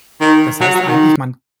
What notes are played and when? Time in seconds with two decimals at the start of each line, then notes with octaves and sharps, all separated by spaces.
0.21 D#3
0.61 F#3
0.74 F#3
0.88 D#3